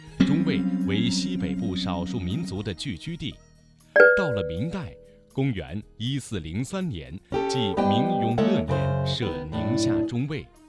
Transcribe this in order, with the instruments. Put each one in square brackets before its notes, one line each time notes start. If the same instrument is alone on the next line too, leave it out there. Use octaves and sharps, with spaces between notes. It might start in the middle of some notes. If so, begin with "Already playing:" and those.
[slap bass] F#3 G3 C4 C#4
[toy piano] B4 D5
[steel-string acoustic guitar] C#4 G4 A4
G3 B3 G4 C5 D#5 G5
G#3 A#3 A4 C#5 E5 F#5
F#2 C#3 G#4 C5
D#3 B3
F#2 A2 D4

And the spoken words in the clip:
中卫为西北部少数民族的聚居地。到了明代，公元一四零三年，即明永乐年，设宁夏中卫，